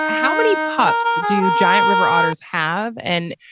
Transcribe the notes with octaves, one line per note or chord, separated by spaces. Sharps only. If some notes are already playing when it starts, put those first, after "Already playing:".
Already playing: D#4
A#4
A#4
G#4
A#4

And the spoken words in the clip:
How many pups do giant river otters have, and